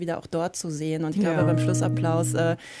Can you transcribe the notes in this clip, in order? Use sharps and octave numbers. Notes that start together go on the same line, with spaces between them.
B2 D#4 A#4 D#5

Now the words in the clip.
wieder auch dort zu sehen. Und ich glaube, ja. beim Schlussapplaus äh,